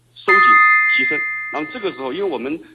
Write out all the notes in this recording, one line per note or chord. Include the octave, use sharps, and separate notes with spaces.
D#6 A6 C7